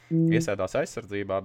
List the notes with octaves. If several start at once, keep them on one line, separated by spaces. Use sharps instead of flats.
E3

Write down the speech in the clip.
iesēdās aizsardzībā.